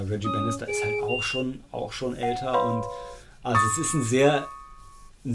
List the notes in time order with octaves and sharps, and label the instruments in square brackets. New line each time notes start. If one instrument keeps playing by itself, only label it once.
[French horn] C#4 [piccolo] D#6
[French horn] G#4 [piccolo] D7
[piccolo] F7
[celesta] F#5
B4 C#5 F5 B5 C6
[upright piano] C#6 D#6 A6